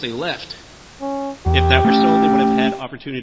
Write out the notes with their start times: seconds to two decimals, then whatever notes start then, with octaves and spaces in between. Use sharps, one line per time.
1.01 C#4
1.46 E2 G4
1.85 A3 B3 C#4